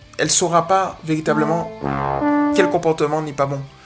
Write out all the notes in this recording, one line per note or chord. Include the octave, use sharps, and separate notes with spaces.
A3
C#2
D4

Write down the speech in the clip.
elle saura pas véritablement quel comportement n'est pas bon.